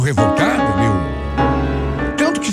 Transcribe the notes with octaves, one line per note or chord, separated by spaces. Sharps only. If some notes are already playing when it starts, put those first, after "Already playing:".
C#4 D#4
D4
C#4
C#4
C#2 C3 D#3 C#4
D4
D4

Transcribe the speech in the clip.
revoltada, meio. Tanto que